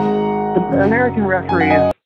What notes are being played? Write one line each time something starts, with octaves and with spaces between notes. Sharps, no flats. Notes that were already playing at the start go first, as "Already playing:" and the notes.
Already playing: G#1 G#2 G#3 F#5 A#5
F#2 C#3 F#3
F#2 F#3 G#5
F#5
D#5 G#5